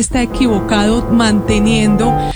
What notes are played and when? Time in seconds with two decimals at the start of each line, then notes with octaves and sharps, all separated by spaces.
0.11 A2
0.29 F3 G#3 B3
0.48 A2
0.68 F3 G#3 B3
0.87 A2
1.06 F3 G#3 B3
1.25 A2
1.45 F3 G#3 B3
1.64 D3
1.84 F3 G#3 B3
2.02 D3 G5